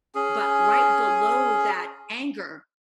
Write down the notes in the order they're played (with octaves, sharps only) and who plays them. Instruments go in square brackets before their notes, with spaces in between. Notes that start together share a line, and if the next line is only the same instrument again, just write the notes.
[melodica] C#4 G#4